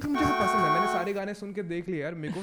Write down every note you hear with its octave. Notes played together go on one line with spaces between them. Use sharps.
A3 F#4 G5 C#6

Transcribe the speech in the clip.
कि मुझे वो पसंद है। मैंने सारे गाने सुन के देख लिए यार। मेरे को